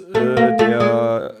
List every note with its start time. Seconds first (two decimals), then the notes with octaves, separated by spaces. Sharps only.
0.15 A3
0.37 A#3
0.59 A3
0.80 G#3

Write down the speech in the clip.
äh, der